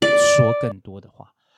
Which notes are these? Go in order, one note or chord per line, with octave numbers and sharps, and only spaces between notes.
D5